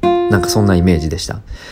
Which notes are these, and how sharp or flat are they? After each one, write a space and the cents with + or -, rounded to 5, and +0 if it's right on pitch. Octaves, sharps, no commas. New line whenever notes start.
F4 +5